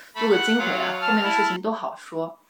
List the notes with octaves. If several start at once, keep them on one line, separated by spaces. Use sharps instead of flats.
A3 B5
F#5
F#3 F4
A5 F6
E4 A5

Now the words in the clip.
镀个金回来，后面的事情都好说。